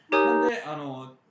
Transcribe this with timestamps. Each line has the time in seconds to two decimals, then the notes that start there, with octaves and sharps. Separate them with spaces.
0.12 D#4 G4 A#4 C#5 G#5 D#6